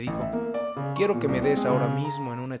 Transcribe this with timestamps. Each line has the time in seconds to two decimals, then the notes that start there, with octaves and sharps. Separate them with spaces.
0.07 A1
0.21 E5
0.33 A#3
0.54 D5
0.76 C#3
0.96 C#6
1.14 A#2
1.28 C2
1.42 C4
1.57 G#3
1.70 C#3
2.05 A#5